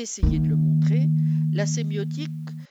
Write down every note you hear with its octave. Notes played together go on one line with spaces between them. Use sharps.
D#3 A#3